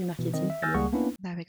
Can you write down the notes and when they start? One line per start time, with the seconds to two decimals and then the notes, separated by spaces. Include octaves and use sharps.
0.19 B2 E3
0.34 D#3 C4 D#5
0.50 E5
0.62 G#5 E6 F6 G6 A6 A#6
0.74 C#2 G3 A#3 G#4 F#5 C#6
0.93 A#3 B3 C#4 D4 E4 B4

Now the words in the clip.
du marketing, Fabienne. Avec